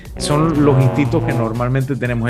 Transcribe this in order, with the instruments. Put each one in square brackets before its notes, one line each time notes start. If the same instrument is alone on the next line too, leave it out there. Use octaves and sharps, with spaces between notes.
[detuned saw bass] B1 [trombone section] C3 F#3
[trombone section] F#2 [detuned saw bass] A#2
[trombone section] A2 E3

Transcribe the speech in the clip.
son los instintos que normalmente tenemos.